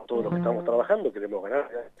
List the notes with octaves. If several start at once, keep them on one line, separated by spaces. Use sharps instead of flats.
G#3
E3
F3